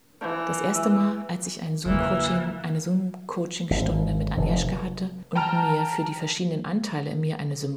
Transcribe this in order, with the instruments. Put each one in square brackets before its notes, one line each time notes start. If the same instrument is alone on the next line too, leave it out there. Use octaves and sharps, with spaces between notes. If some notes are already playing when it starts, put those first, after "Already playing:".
[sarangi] E3
[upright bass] E2 C#3 [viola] E3 A#3
[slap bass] G#1
F1
[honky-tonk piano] G5 A5 A#5 F6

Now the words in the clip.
Das erste Mal, als ich ein Zoom-Coaching, eine Zoom-Coaching-Stunde mit Agnieszka hatte und mir für die verschiedenen Anteile in mir eine,